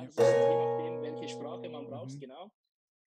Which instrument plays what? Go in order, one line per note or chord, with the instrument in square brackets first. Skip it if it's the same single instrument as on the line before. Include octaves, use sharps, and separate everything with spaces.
[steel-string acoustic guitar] B2 A#4 C#5 E5 G#5